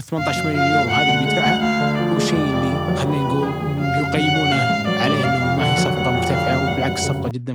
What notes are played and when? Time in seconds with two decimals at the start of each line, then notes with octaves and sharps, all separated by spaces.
0.18 F#1 F5
0.36 F#2
0.53 F3 F5
0.71 A3
0.90 D2 F#5
1.08 D3
1.26 G#3 F#5
1.44 D2
1.62 D2 F5
1.80 D3
1.98 F3 D5
2.16 G#3
2.35 F1
2.53 F2
2.71 D3
2.88 F#3
3.07 F1 B4
3.25 F2
3.43 D3 G#4
3.61 F1
3.80 F#2 F5
3.97 C#3
4.16 F#3 F#5
4.34 C#4
4.51 A1 F5
4.70 G#2
4.87 F#3 D5
5.05 A1
5.23 F1 F5
5.42 F2
5.60 D3 F#5
5.78 F#3
5.96 F1 F#5
6.15 F2
6.32 D3 F5
6.51 F1
6.68 G#1 F#5
6.87 F#2
7.04 C#3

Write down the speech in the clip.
18 مليون يورو هذه اللي بيدفعها هو الشيء اللي خلينا نقول يقيمونه عليه إنه ما هي صفقة مرتفعة وبالعكس صفقة جدا